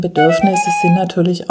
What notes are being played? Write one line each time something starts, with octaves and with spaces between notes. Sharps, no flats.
F#5
E5
G5
G#5
G#5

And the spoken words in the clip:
Bedürfnisse sind natürlich